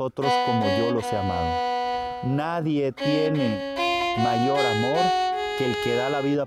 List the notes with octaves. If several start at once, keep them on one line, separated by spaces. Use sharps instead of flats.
B3
C#4
B3
C#4
C#4
F4
F#4
G#4
F#4
G#4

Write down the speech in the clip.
otros como yo los he amado. Nadie tiene mayor amor que el que da la vida